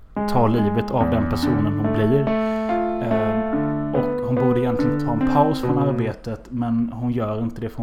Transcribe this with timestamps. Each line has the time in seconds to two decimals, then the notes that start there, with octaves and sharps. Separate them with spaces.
0.16 G#3
0.58 G#3
1.00 E2
1.43 D3
1.84 A3
2.27 A3
2.69 F4
3.11 A3
3.53 D3
3.95 B3
4.37 B3
4.79 D3
5.21 C4
5.63 B2